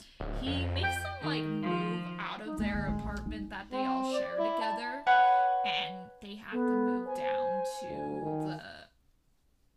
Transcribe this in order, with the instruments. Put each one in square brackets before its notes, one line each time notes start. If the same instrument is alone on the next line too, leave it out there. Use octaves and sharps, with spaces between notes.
[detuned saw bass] D1
F2
[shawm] G5
[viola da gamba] D#3
F3
[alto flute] D#4
[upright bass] G#2 A#3 [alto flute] G#3
[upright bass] D3
A1
A#1
D#4
[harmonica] C4
D5
E4
A5
[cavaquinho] B4 C#5 F#5 G#5
[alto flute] B3 [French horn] A4
[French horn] C5 [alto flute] G#5
[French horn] D2
D#3